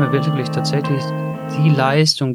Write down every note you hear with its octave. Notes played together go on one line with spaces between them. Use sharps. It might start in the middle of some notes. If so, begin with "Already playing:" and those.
Already playing: D#3 A3 C4 D5
D#3 A3 C4
D#3 A3 C4 C5
D#3 A3 C4
A3